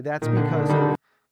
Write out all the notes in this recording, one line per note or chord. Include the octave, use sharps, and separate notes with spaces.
A#2 D#3
D3
D3 D#3
D#3 G3